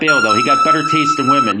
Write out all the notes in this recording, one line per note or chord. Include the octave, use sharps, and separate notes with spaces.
F6
E6